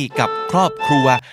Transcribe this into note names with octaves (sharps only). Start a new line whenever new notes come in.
A4
A5